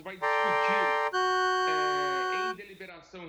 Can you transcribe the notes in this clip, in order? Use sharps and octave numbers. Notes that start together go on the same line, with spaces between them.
A4 D5 G5 A#5 C6
F#4 F#6 G6